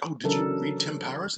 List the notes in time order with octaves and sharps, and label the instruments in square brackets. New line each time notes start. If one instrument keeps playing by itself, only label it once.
[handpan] C#3 E3 F#3 D4 A4 A#4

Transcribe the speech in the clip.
"Oh, did you read Tim Powers?"